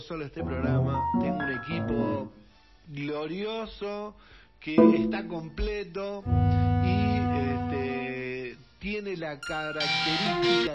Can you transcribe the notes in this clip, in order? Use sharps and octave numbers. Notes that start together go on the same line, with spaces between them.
E2
C3
E2
A#5
F#3
F5
G#6
E6
A1
A#2
G#2
A3 E4 F4 B4
G1 D#2 B3
F6
E3 G5
F4
A#3